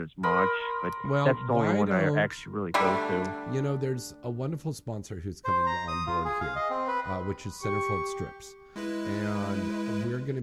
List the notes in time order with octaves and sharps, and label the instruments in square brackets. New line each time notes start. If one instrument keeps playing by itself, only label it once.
[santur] A#4 B5 C6 D#6
[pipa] D3 G3 A3 D4
[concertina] C5
A#5
D#6
F4
G#4
F5
D#5
C4
B4
[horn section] G4 [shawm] C#6
[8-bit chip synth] G#3 E4 B4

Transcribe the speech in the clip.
as much. But Well, that's the only one I actually really go to. You know, there's a wonderful sponsor who's coming on board here, uh, which is Centerfold Strips. And we're going to